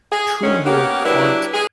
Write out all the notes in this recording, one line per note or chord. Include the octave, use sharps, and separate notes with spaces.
G#4
D2 D#3 C#4
A#3 B3 C#4 G4
F#3 D4 E4 G4 B4
G#4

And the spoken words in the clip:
to your cart